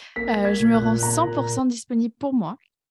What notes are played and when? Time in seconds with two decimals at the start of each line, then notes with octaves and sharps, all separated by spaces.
0.16 A#3 B6
0.37 A#3
0.45 G#6
0.59 A#2
0.74 F#6
0.81 A#2
1.03 A#3 A#5
1.25 A#2